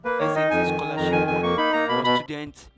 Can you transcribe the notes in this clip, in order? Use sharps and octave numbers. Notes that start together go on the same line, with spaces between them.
A#3 B4
D#3 C#5
D#4 D#5
F2 G#5
D#3
D#3
F2 A#5
D#3 G#5
F2 G#5
A#3 C#6
D#4 B5
A#3 A#5
B2 B5
B2 B5